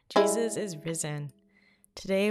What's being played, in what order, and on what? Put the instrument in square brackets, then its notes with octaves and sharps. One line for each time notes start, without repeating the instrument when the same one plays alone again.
[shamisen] G3 G#3 E4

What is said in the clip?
Jesus is risen. Today